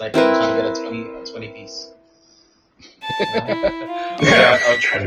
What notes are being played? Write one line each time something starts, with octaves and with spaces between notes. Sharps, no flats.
C4 E4 A#4 B4
A5
E4
F4
C#6
B6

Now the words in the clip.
like I'm trying to get a twenty, a twenty piece. You know? Yeah, I'm trying